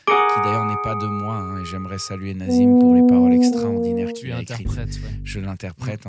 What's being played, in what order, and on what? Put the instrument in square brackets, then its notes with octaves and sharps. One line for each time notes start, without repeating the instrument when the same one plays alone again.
[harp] G#4 A#4 F#5 [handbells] D6 [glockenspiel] D#6 C#7 D7
[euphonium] B3
A#3
[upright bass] G1 F3